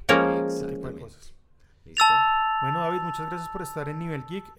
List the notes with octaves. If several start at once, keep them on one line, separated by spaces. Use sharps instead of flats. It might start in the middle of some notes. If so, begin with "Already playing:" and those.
F3 G#3 A#3 C#4 A#4
A5 E6 A6 F7